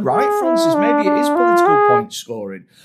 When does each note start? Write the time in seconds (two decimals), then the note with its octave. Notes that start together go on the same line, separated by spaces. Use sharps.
0.13 G#4
0.43 E4
0.75 D4
1.05 D4
1.36 F4
1.66 G#4